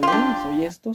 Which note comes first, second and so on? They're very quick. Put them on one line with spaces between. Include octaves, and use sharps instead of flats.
F4 G4 D4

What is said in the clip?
bien, soy esto,